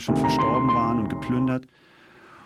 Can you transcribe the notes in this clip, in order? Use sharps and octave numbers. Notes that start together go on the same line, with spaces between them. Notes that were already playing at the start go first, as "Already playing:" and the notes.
D2 C3 D#3
A#5
C6
C6
C6